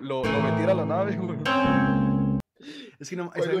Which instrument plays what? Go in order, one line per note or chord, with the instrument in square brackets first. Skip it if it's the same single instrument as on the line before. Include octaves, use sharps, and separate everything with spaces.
[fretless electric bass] A2 [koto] D#3 E3 A3
[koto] C4 C#4 C#5
[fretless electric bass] C#2 A#3